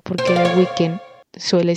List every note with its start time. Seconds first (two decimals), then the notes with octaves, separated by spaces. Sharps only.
0.18 C5
0.27 D5
0.36 F5
0.45 C#5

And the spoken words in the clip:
porque The Weeknd suele